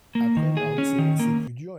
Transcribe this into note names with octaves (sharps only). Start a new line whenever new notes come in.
A#3
D#3
G#4
C#4
D#3
A#3